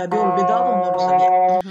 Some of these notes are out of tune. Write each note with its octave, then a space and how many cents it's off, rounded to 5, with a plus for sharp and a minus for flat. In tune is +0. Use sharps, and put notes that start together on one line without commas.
F#3 -40
F#3 -15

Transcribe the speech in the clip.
había olvidado, no lo sabía.